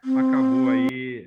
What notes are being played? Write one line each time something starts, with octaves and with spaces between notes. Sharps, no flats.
C4